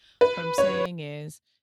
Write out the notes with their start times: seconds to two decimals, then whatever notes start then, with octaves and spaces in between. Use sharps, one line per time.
0.21 B4
0.58 C#5